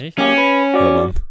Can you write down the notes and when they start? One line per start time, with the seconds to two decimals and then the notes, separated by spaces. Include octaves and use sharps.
0.18 F#2 A#3 C#4 G4
0.38 B4
0.74 F#4 D5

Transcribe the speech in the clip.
Echt? Ja, Mann.